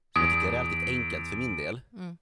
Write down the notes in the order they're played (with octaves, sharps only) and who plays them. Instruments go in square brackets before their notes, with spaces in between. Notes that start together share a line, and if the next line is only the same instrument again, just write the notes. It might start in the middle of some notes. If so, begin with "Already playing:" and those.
[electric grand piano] E2 [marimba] D#6 [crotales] D7